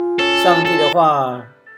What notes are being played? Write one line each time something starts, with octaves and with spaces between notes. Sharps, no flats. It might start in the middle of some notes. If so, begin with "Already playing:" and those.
Already playing: F4 G#4
C#4 A4
A4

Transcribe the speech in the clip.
上帝的话